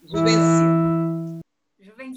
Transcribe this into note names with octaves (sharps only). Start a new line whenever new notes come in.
E3 E4